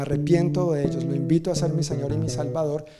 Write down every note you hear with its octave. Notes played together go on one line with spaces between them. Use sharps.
D3
E3
D3
B2
A2
B2